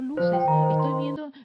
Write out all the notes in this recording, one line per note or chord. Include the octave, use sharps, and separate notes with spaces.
F3 C5
G5
D#3 A#5
C5
C6
C5